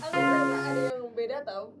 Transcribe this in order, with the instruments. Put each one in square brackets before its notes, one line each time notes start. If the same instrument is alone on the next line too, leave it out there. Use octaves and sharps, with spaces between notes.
[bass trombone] C#3 [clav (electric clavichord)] F4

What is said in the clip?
Aku merasa ada yang beda tau